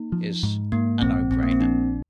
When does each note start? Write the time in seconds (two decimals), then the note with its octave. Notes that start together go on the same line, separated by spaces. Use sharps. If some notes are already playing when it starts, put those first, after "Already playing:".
Already playing: A#3 D#4
0.12 F3
0.43 G#2
0.72 G#2 A#3
1.01 A#1 C4
1.31 A#1 C4
1.43 A#3
1.51 C4
1.61 F3 D4